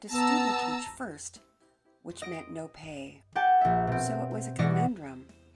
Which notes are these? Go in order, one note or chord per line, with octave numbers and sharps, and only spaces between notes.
B3 A5 A#5 E6
D#5 D7
G4 F#5 G5 A5
A#1 E5
B2 C4
B2 E3 F#4 D5 D#5 C#7